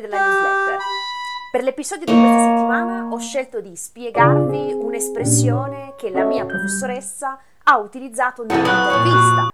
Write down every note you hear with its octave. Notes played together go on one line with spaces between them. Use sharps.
G4
B5
A#3 C#5 D#5
C#3 D4 F4 G#4 D5
C4 G#4
A#2 C#4 D4 G4
C#5
C#4 F#4 A4 C#5 D#5 E5
G3 G6
F2 E3 E4 G#4 F#5
F#3 B3 B4 D#6 F#6
F2 A#2 C#5 G#5
F#4 C#6 F#6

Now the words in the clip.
della newsletter. Per l'episodio di questa settimana ho scelto di spiegarvi un'espressione che la mia professoressa ha utilizzato nell'intervista